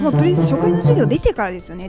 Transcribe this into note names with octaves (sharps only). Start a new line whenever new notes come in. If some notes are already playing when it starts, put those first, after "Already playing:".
D3
E3
E3
F3
D3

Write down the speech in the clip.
もうとりあえず初回の授業出てからですよね。